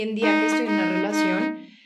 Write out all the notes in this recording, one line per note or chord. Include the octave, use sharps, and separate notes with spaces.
D#4
D#4
D#4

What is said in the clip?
en día que estoy en una relación,